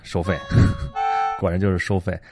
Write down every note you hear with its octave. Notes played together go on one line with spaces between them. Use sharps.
C#5
A4 F#5 G5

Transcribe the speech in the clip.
收费，果然就是收费。